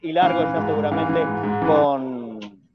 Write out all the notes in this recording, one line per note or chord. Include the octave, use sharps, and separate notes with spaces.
E3 F5
E3
G#2
G#2
E3 F5
E3
G#2
G#2
E3